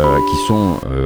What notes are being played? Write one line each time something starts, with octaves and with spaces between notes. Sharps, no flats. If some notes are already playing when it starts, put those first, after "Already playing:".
D4 G4 B5